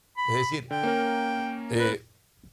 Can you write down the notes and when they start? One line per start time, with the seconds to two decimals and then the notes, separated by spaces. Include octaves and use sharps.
0.17 B5
0.71 D3 G5
0.83 A#3 C#4 A#4
1.79 B4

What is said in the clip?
Es decir, eh,